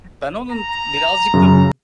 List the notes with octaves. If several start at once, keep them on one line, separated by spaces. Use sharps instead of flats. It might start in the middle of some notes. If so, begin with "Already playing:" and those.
A#5
F#2 C#3